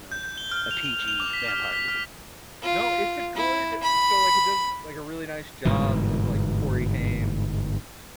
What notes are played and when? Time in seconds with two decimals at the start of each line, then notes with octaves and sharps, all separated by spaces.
0.12 G6
0.24 G6
0.38 G7
0.52 F6
0.71 F7
0.84 F7
1.08 F7
1.20 D6
1.33 B6
1.48 F6
1.73 B6
1.88 F6
2.63 F4
3.36 E4
3.83 B5
5.65 G1 G#2 B2 E3